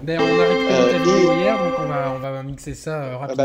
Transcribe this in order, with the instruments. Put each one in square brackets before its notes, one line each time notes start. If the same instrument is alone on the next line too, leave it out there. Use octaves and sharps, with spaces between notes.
[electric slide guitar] C4 [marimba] A4 [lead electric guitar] C5 [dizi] D6